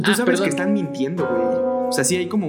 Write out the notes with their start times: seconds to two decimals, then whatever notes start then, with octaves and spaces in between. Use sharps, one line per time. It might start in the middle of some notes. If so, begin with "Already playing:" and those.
Already playing: F#2 D#3 F#3
0.28 C#4
1.17 F2 F3 A#3 B3 D#4
1.62 B3